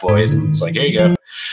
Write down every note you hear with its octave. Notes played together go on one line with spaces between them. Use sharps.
G#2
A2
D3
D#3
E3
F#3
F3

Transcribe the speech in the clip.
Boys and was like, here you go.